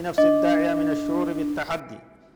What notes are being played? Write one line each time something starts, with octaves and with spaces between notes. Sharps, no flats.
D4 D#5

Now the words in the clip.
نفس الداعية من الشعور بالتحدي